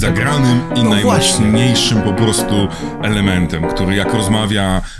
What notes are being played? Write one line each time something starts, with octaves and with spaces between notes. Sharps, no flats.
E3
B3 D4
E3
B3 D4
B2
F#3 C#4 G4
B2
F#3 C#4 G4
A#2
F#3 A#3 C#4 F#4
A#2
F#3 A#3 C#4 F#4
E2
D3 A#3
E2
D3 A#3
F#3
B3 D4 G4 A#4
F#3
B3 D4 G4 A#4
G2